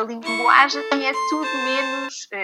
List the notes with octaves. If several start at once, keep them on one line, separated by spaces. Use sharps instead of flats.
E4 C#6
A4
C6
C5 A5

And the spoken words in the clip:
linguagem é tudo menos